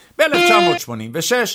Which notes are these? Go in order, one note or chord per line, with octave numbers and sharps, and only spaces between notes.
F4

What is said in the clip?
ב-1986